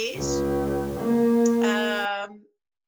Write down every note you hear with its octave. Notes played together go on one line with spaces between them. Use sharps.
C#2
A#3